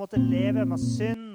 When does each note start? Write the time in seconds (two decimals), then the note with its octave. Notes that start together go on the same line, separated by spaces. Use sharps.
0.16 A#2 C4
0.81 A#2